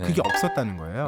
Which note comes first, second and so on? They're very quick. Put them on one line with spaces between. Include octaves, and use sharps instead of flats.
A#5 G#5 G4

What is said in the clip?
네. 그게 없었다는 거예요.